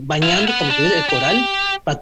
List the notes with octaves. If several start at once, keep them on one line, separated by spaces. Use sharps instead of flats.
E4 F5
B4 F#5
D4
G4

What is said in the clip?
bañando, como quieres, el coral para